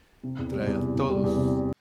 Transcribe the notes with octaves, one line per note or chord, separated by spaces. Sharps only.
C3
E2
G3
E2
C3
E2
G3
E2
C3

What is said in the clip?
trae a todos.